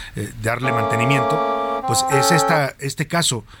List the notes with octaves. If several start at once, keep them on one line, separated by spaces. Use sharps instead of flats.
A3 A#3 C#4 D6
C4
C#4 A4 G5